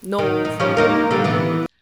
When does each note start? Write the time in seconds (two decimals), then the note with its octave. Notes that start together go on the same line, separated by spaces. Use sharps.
0.19 D#3
0.45 D#4
0.60 F3 G3 C#4
0.77 A#3 D#4 A#4
1.11 D3 G3
1.24 E3 B3